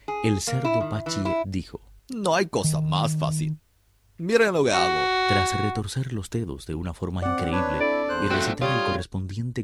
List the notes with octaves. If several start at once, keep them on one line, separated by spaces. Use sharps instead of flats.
G#4
A#3
E4
D#3
E3
E4
D#3
F#4
C4 D5 F#5
D4 B4 C#5
D4 E4 A4 D5
E2 C5 F#6
A3 C4 F#4
G3 F4 C#5 D#6